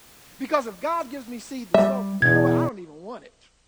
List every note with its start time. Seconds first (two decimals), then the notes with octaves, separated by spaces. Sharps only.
1.74 G3 E5
2.22 E2 B2 G#6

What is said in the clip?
Because if God gives me seed to sow, you know what? I don't even want it.